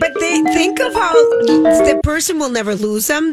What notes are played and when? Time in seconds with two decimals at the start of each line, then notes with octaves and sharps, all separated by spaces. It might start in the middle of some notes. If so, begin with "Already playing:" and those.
0.03 C#5
0.16 G#4
0.32 D#4
0.46 F#5
0.83 C#5
0.95 A#5
1.14 A#4
1.32 C5
1.48 D#4
1.65 E5
1.79 G4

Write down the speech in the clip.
But they think of how the person will never lose them.